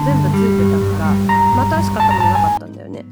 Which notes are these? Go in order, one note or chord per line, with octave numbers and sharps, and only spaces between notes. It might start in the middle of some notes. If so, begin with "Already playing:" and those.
Already playing: D3 A5
G2
G3
G2
G2
G3
G2 A#5
G2
G2
G2 A5
A#5
G2 A5
G#5